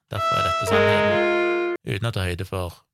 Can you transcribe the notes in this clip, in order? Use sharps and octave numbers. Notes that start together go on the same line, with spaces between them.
E5
G#3 A#4
F4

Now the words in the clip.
derfor er dette sannheten, uten å ta høyde for